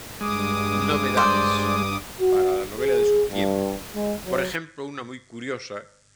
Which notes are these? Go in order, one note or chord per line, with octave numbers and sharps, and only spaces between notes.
G2 G#3 D6 D#6
C5 D5
F#4
G#4
G2
G#3
F#3